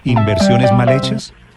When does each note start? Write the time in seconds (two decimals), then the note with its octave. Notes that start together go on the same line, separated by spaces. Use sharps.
0.08 C3
0.16 E5 A5
0.40 G3 D5 G5
0.63 D5 G5
0.71 G3
0.87 C5 E5
1.03 C3